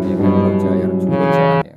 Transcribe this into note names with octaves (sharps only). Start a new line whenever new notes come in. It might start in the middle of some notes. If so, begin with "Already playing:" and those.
Already playing: G2 F#3 C#4 E4
G2 B2
F#3 C#4 E4
C#3 E3